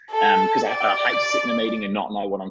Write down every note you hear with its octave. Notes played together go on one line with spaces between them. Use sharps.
A4
D5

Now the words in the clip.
Because um, I, I, hate to sit in a meeting and not know what I'm